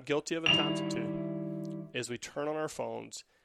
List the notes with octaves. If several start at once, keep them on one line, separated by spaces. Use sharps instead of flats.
D#3 G3 E4 F7